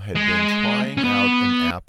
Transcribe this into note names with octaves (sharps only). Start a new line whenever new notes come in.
G#3
C#4
B3